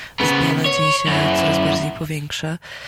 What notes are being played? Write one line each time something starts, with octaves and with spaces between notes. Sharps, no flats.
C#3 B3
C#5
F#2 E4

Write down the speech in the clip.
z dnia na dzień się coraz bardziej powiększa,